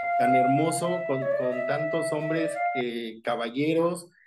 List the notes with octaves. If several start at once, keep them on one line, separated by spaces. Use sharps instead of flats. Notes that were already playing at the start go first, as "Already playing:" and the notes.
Already playing: F5
E5
C#5
D5
D#5
E5
E5
D5
F5